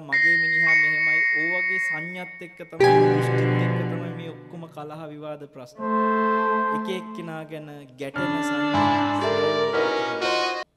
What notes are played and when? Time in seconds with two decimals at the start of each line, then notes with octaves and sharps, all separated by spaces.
0.13 A#6 C7
0.67 C#6 C#7
2.80 B2 D3 F3 G4 G#5
5.80 A3 C5
8.16 C#3 D4 F6
8.74 G#2 E4 G#5 B5 E6
9.22 G4 A4 A#4 D5 E5
9.73 C#4 D#4 E4 F#4 B4 F6 B6
10.21 F4 F#4 C5 D#5